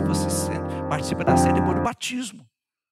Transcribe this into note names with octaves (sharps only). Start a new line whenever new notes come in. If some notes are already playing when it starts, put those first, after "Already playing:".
Already playing: F2 D#3 G3 D4
F2 D3 F3 C4 G4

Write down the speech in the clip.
que você participa da ceia depois do batismo.